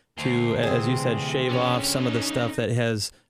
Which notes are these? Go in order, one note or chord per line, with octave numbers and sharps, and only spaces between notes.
D2 C5
C3 E3 C4 G#4
D3 C#4
D#4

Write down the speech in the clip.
to, as you said, shave off some of the stuff that has